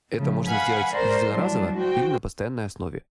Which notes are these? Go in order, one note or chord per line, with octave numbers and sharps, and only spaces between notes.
C#3 F3 A3
B4 F5 F#5 G#5 B5
A#4 C5 D5 C6
A2 F#3 G3 D4
F#4 C5 G5